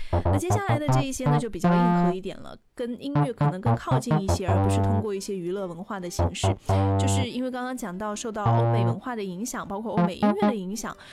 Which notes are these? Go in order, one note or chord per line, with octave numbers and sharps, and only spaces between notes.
F2
F2
G2
G#2
A#2
C3
D3
F3
D3
D3
A#2
C3
D#3
F2
G2
F2
G2
G2
A#2
F3
G#3
G#3